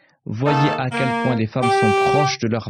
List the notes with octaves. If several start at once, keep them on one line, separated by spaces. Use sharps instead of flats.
G#2 D#3 A#3 D#4 A4 A5
A#3
G4